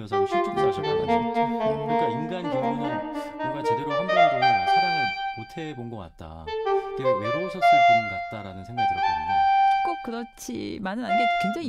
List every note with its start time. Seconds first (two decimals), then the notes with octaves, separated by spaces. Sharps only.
0.12 G4
0.32 F4
0.56 G4
0.83 A4
1.08 A#3
1.35 A#3
1.60 A3
1.85 A#3
2.43 D4
2.52 C4
2.62 A#3
2.84 D4
2.88 D#4
3.14 D4
3.39 D#4
3.64 A#4
3.90 D5
4.08 D#5
4.16 F5
4.42 G5
4.67 G5
6.47 A4
6.66 G4
7.05 C5
7.24 D5
7.62 F5
8.78 G5
8.97 G5
9.03 A5
9.29 G5
11.09 F5